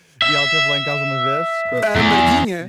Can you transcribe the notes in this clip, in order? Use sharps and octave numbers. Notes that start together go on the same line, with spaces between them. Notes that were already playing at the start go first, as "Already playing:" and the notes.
E5
E2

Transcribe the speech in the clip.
E ela esteve lá em casa uma vez. A Amarguinha?